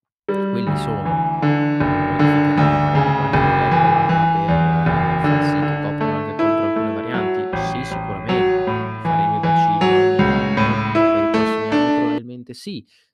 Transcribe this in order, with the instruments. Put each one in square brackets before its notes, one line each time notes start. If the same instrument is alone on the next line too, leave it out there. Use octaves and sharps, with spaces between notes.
[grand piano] G3
D2
E3
D3
F#1
D3
D2
C#3
F#1
E3
E3
E2
F#1
D3
D3
A3
E4
A3
F#3
A1
A1
F#3
A2
E3
E3
F#3
C#2
A2
E4
A3
D4